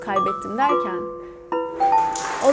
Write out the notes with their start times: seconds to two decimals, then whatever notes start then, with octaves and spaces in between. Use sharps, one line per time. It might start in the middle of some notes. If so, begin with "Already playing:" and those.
Already playing: F4 B4
0.16 D6
0.28 E6
0.62 C6
0.69 F4 B4 D6
1.52 E4 B4 B5
1.80 G5
1.92 A5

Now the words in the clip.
kaybettim derken. O